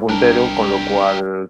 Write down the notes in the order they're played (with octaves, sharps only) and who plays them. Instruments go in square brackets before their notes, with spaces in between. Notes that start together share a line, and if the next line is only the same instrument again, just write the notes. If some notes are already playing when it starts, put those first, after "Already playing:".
[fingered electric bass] C2 G3 [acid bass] D4 [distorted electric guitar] G4 A#4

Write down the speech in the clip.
puntero, con lo cual